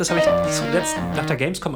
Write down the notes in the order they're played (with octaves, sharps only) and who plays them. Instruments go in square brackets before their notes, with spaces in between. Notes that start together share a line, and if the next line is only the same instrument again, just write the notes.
[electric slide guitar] D#4
[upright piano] D#5
[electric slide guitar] F2 [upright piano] D5
[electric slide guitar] D#3
A#3
D#4
F2
D#3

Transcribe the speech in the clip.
das habe ich zuletzt nach der Gamescom